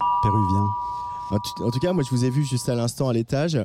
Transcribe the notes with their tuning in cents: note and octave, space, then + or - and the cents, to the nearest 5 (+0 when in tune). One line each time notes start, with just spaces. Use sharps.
G#5 -20 B5 -30 D6 +0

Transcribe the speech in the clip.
péruviens. En tout, en tout cas, moi, je vous ai vu juste à l'instant à l'étage.